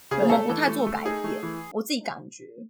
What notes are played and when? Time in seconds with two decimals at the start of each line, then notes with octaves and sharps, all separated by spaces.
0.11 C#3 G#4
0.30 A3 A4
0.49 E3 A4
0.68 A3
0.87 A3
1.05 D#4 G#4
1.24 A3
1.43 E3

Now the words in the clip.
我们不太做改变。我自己感觉，